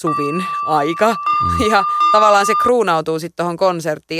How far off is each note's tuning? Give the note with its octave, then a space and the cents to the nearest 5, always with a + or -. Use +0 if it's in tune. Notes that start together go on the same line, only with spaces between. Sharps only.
D6 -10
D6 +40
D6 +40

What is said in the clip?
suvin aika. Mm. Ja tavallaan se kruunautuu sitten tuohon konserttiin.